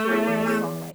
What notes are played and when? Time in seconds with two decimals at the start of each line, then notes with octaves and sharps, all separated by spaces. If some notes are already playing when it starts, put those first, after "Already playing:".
Already playing: A3
0.09 B3 E4 G#4 C#5
0.27 E3
0.46 B3 E4 G#4 C#5
0.64 E3